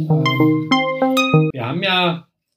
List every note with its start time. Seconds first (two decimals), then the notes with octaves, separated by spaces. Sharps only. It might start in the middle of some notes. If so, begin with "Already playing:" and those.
Already playing: D#3
0.10 D#3
0.26 C6
0.40 D#3
0.71 C4 C6
1.02 C4
1.17 D#6
1.34 D#3